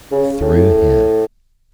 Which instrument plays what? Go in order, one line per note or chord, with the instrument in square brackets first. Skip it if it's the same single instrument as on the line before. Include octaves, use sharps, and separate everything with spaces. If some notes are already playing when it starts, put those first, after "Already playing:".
[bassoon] C#3
A2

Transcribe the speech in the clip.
Through him,